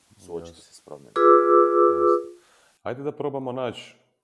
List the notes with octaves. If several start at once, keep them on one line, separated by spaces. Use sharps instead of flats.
F4 G#4 B4 D6 E6